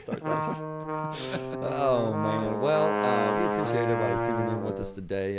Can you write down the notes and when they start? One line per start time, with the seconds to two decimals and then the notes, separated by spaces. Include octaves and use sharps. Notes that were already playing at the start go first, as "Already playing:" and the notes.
0.23 D#3
0.54 D#3
0.85 D#3
1.16 C3
2.09 D#3
2.40 G#2
2.71 G#2
3.64 A#2
4.57 G2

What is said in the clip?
Starts out. oh man. Well, uh, we appreciate everybody tuning in with us today.